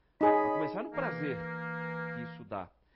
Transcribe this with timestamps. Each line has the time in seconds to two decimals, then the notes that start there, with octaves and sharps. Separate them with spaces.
0.21 D#4 G#4 C#5 D#5 B5
0.93 E3 A#3